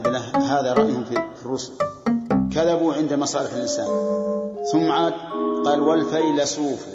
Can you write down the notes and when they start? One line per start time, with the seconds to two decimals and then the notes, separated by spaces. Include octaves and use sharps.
0.05 D5
0.34 C#4
0.77 A3
1.16 E4
1.80 D5
2.07 A#3
2.31 C2
3.51 C#4 C#5 D5
3.86 G3 G#3 A4 B4 D5 C6
4.54 G#4 F5
5.30 B3 D#4 E4 G#4 D#5 C#6
6.17 F4 C#5 A#5